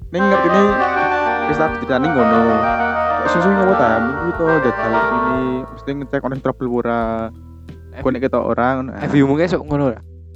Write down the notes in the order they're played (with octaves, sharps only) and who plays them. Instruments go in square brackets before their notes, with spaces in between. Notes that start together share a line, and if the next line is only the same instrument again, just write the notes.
[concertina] C4 C5
G4 D5
C4 D#5
D5
G4
C5
F#4 D5
F#5
D4 G5
D4 A5
A#3 G5
G4 G5
G4
G4
C4
A#3 F#5
A#3 D#5
F#4 D5
A#3 D#5
A#3 G5
A#3 F#5
A#3 D#5
D#4 D5
D4 C5
A#3 D5
A#3 A#4
G4 A4
D4 A#4
F#4
F#4
A3
G4 C5
G4 D5
A3 D5
A3 A#4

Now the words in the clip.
Ning ngerti nih wis tak diceritani ngono. Kok sing suwi ngopo ta? Minggu itu jajal kuwi ini mesti ngecek ono trouble ora gue nek ketok orang FU mungkin sok ngono ora.